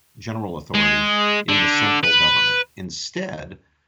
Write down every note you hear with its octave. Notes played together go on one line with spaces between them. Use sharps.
G#3
D3
B4